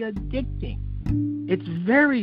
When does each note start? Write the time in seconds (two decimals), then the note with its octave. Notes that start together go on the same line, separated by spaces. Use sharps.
0.16 G1
1.06 A2 D4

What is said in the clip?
addicting. It's very